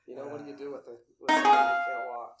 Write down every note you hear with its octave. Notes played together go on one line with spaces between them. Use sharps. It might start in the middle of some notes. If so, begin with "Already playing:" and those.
D#4
C#5
G#4
F5